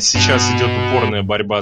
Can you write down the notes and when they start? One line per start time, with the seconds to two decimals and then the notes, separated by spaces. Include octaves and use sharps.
0.16 G2 B2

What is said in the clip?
сейчас идет упорная борьба